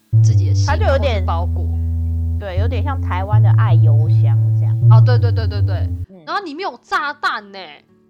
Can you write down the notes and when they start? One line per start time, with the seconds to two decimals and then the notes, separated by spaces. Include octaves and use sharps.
0.13 A2
0.31 G2
0.69 E2
2.57 F2
3.32 A2
3.70 A2
4.06 A2
4.82 A#2
5.00 A2
5.19 G2
5.39 F2
5.57 G2
5.75 F2